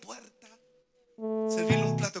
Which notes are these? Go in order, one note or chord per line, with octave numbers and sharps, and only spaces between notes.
A3
B2 D#3 G#5